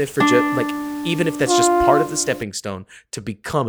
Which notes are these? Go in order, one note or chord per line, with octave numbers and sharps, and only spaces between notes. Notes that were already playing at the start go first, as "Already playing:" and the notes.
D4
F4